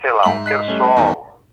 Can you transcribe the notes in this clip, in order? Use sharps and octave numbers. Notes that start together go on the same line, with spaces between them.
G#2 E5 F#7
D#5 F#6 B6 C7
G3 A3 C#4
E2 G2 B2 D#3 G3